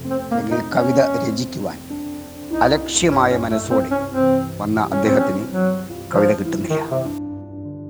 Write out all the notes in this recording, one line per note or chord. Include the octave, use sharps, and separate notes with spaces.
C4
A#3
D#4
C#4
D#4
C#4
C#4
A3
C4
C#4
C4
C#4
C4
C#4
F#3
F3
D#3
C3